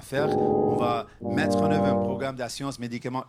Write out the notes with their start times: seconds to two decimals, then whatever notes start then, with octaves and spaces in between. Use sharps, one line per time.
0.17 A1 D2 G#2 B2 G#4 G5
1.23 G2 A#2